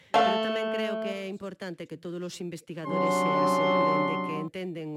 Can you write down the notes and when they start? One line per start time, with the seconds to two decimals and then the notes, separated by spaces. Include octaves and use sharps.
0.14 A3 F5
2.86 C3 F#3 C#4 D4 C6